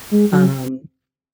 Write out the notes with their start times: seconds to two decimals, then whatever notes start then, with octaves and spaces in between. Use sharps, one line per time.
0.11 G#3
0.31 F#3